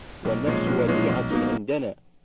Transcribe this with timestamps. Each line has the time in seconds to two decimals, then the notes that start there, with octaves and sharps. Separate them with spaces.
0.25 B1
0.46 A#2 F3 G#3 C#4
0.67 B1
0.88 A#2 F3 G#3 C#4
1.09 B1
1.30 B2 A#3 D#4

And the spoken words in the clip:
والنفس وديعة عندنا